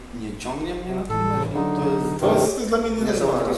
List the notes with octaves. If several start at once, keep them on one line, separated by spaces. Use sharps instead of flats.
C3
A2 E3 A4
D3 F#3 D#4
G2 C3 D#3
G4 C#5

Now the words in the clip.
nie ciągnie mnie na ten mecz. No, to jest To jest, to jest dla mnie nienormalne.